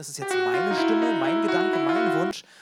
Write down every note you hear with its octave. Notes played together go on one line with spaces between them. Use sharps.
G4
F#4
F4
D#4
E4
D#4
E4
F#4
E4
F4
F#4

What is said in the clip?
Ist es jetzt meine Stimme, mein Gedanke, mein Wunsch